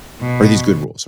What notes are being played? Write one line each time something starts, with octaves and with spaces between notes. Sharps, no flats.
B2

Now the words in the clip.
are these good rules,